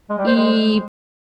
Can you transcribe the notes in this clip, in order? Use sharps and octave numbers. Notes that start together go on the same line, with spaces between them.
G#3
G3
C5
G#3